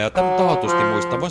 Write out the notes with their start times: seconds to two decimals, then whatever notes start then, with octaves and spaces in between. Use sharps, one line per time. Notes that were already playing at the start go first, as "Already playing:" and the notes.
0.15 F#3
0.66 F3